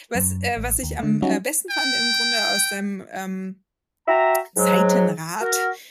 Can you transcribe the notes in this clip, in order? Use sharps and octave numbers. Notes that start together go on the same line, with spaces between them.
F#2
A1
D#2
D3 A3
F#3 G3 C#4 D#4 F#4
G5
F#4 E5 G5 A#5
G#2 F#3
F#4 A#4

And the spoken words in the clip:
Was, äh, was ich am äh, besten fand im Grunde aus deinem ähm, Zeitenrat,